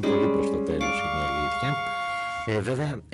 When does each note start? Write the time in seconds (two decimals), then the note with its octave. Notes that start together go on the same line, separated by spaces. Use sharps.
0.03 G3 G#3 C#4
0.81 D5 F5 C#6 D6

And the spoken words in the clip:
πολύ προς το τέλος, είναι η αλήθεια. Ε, βέβαια,